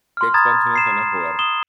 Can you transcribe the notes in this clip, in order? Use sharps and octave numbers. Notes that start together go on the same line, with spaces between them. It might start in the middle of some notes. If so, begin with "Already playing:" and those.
C6 F6
A#5 B5 D#6 G#6 A6
A#5 C7 E7
D#6 E7 G7